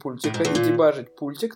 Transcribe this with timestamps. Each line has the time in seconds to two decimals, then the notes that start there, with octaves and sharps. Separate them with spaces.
0.24 A2
0.34 G#2
0.45 E2
0.55 A#2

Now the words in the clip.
пультика и дебажить пультик,